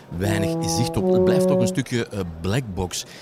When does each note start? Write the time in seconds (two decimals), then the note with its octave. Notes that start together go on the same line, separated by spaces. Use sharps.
0.25 E3
0.99 F#3